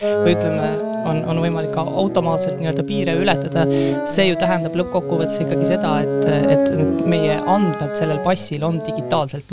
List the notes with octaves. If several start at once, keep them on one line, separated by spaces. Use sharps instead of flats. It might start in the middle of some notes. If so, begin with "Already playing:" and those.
Already playing: G#3
G#2
G#3
A3
A3
B2
D2
G#3
C#3
E2
B2
F#3
C#3
C#3
C#3
C#3
C#3
C#3
E3
D4
E3
E4
E3
B3
C#3
G#3
C#3
G#3
C#3
C#3
G#3
C#4
F#2
E3
G#3
D4
G#4
G#3
G#4
F#3
G#2
G#2
A3
B2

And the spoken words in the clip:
või ütleme, on, on võimalik ka automaatselt nii-öelda piire ületada. see ju tähendab lõppkokkuvõttes ikkagi seda, et, et need meie andmed sellel passil on digitaalselt